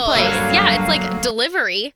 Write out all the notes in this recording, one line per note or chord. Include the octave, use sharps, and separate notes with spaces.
G2 D3 F#3 A#3 F5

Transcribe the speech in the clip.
house. plate. Yeah, it's like delivery.